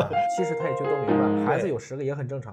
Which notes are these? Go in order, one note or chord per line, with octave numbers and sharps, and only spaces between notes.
F5
A#4
C5
G#4
G#2 F3 G#3 D#4 A#4